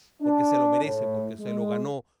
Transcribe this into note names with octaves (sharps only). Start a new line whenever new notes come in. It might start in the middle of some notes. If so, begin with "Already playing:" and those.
D4
A2
G#3